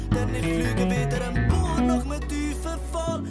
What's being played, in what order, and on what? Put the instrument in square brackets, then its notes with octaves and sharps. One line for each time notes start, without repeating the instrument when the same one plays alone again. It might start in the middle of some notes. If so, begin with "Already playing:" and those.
[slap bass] G#2
A2
E3
A2
F#3
C#3
F3
A#2
E2
D2
B3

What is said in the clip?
Denn ich fliege wieder empor nach einem tiefen Fall.